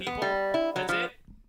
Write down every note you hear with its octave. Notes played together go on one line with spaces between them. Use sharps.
B3
G3
E4
F#3
F3